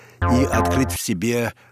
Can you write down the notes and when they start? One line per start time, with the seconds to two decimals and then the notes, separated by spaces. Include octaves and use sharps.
0.22 F2
0.53 F2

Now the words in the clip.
и открыть в себе